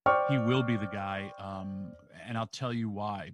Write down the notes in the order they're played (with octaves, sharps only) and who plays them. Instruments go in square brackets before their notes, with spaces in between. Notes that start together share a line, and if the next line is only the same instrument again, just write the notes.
[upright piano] C5 D5 G5 C#6 D6 F6